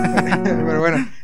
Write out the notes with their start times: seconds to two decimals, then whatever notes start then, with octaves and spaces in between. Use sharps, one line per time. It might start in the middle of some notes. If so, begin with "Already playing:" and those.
Already playing: A#2 F#4
0.13 F#3
0.31 F#3
0.51 A#2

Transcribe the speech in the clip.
Pero bueno,